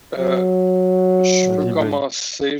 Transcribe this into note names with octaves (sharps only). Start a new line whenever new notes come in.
F#3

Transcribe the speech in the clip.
Euh, Je peux ben. commencer.